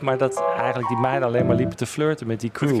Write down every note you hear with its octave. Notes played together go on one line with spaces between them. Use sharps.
G4
B4 C#5 E5 G#5 C6 D6
G5 A#5 B5 C#6
F4
D2 G#2 F3 E4 D5 E5